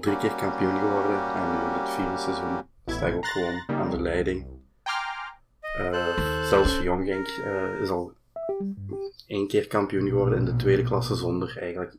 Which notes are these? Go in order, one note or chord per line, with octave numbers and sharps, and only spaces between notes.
G3 A#3 C#4 F#4 G4
A1 B2 E4 G#6
A#5 C6 F#6 A6 A#6
C#3 G3 A#3 D#4
C2
G5 G#5 A#5 C6 D6 F6
D#5
A4 C5 F#6
D#2
C#4
A#4
E5
G4
G3
G2
G4
A#1 B2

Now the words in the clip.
drie keer kampioen geworden. En nu in het vierde seizoen sta ik ook gewoon aan de leiding. Uh, zelfs Jong Genk uh, is al één keer kampioen geworden in de tweede klasse zonder eigenlijk